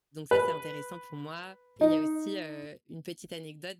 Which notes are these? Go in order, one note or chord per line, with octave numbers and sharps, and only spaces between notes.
B4
D#4